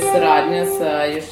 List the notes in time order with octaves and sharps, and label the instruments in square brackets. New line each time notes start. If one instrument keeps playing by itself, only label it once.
[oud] G4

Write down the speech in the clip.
saradnja sa još